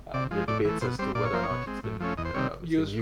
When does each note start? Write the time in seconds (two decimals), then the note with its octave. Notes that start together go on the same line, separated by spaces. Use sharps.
0.14 C3 D5
0.31 F3 G#3
0.48 A2 D5
0.65 E3 A3
0.81 B2 C5
0.99 G3 C5
1.02 C4
1.15 A#2 D5
1.25 C#5
1.33 F3 A#3 C5
1.43 C#5
1.50 B2
1.67 G#3 C4
1.84 A2
2.00 F3 A3 C#4
2.17 E2 D#5
2.25 C5
2.34 C3 D#3 G3 C4 C#5